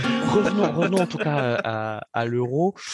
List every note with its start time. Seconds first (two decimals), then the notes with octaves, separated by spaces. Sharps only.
0.03 A#3 C4 C#4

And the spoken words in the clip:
revenons, revenons en tout cas à, à l'euro